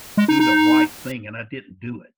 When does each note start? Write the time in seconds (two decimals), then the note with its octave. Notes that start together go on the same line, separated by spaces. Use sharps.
0.17 G#3
0.28 D#4
0.39 D#4